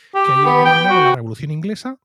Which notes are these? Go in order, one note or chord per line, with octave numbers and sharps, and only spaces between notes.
G4
B3
G5
F#4